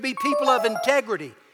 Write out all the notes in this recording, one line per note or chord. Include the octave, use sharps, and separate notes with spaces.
C#6
D5
G#5
E5
F5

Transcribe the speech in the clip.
be people of integrity.